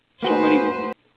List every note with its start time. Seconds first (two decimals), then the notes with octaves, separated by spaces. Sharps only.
0.23 A3 A#3 F#4 G#4 B4 C5